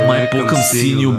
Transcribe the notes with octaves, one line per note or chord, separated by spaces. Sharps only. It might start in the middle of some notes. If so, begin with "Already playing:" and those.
Already playing: D#5
F5